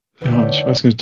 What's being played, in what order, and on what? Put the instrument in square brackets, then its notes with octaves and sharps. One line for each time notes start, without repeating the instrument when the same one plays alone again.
[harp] E2 D3 A3 E4 G4 [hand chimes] B4
[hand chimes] D5
C#5
D5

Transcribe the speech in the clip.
ja, ich weiß nicht.